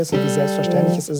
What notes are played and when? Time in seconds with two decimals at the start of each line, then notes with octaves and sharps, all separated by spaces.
0.12 G3 G4 A4
0.64 F3